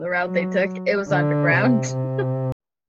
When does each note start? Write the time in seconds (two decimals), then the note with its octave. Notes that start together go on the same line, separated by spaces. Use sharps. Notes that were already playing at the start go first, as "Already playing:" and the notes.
0.23 F#3
1.09 D3
1.51 C3
1.93 C3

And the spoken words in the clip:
the route they took. It was underground